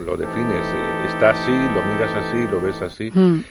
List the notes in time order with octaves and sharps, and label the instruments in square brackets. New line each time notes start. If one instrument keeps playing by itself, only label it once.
[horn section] E3 A3 C4 D#4 G4 A4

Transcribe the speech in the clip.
lo defines, eh, está así, lo miras así, lo ves así, Mm.